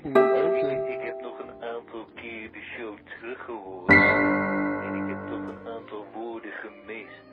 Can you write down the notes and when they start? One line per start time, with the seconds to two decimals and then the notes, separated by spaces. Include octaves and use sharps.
0.15 G4 E5
3.89 G1 B6 C7